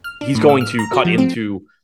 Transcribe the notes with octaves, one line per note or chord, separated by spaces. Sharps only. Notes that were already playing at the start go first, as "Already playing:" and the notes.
F6
D4
A2
E6
F6
A#5
F#4
F3
C4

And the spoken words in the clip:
he's going to cut into